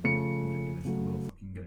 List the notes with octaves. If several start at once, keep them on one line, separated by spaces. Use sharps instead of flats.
C#3 F3 A3 C#7
C#3 F#3 A3